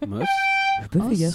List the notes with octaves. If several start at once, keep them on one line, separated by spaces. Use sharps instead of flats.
G5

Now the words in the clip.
Moi, Ah, fait gaffe.